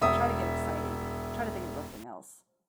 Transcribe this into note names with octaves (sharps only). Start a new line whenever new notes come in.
E1 E5 D#6